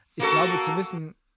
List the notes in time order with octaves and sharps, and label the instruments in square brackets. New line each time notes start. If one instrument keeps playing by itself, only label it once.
[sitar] A#3 F#4 A4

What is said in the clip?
ich glaube zu wissen,